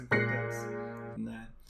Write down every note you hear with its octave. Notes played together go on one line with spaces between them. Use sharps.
A#2 G#3 F#6 A#6 C7 C#7